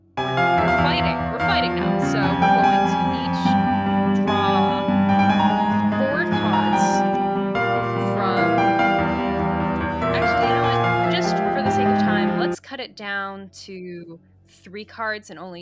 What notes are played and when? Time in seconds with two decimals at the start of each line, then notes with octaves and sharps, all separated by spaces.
0.17 C3 G#5
0.37 F3 F5
0.57 E2 E5
0.68 F5
0.78 E2 E5
0.99 E2
1.19 E2
1.40 E2 F5
1.60 F3
1.81 G3
2.02 C#3
2.22 F2 G#5
2.42 G3 G5
2.62 G3 G#5
2.84 F2
3.05 F2
3.24 F2
3.45 G2 G5
3.66 G2
3.86 G3
4.06 G3
4.27 G2 G#5
4.48 G3
4.69 G3
4.88 G2
5.09 G#2 G5
5.19 G5
5.29 G#3 G#5
5.39 A#5
5.50 G#3
5.71 G#2
5.92 G#3
6.11 F3
6.32 G#2 G#5
6.52 F3 A#5
6.73 G3 G5
6.93 G3
7.14 G3
7.35 G3
7.55 A#2 F5
7.76 A#2
7.96 G3
8.17 A#2
8.37 E3 F5
8.57 G3 G5
8.79 G3 F5
8.98 E2
9.19 G3
9.39 E2
9.60 E2
9.81 E2
10.01 A#2 E5
10.21 A#2 F5
10.42 A#2 G5
10.63 A#2 G#5
10.83 F3 F5
11.04 F3 E5
11.24 G#3 G4
11.46 G#3
11.65 G#2 G4
11.86 G#3
12.07 F3
12.27 F3